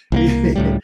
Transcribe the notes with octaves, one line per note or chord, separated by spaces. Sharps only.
C2 F#3 A#3
C#2 A2 G3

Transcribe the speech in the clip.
Et,